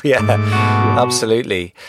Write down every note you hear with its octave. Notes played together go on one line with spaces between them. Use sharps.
G#2 A3 D6
B2 F#4